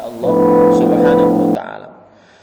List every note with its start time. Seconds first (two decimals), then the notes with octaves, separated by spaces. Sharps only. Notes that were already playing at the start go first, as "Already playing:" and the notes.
0.23 A2 F3 B3 D4 B4
0.99 B4